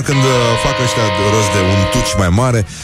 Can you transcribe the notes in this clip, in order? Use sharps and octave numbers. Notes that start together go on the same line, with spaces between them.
D#4 B4 C5 D#5 C6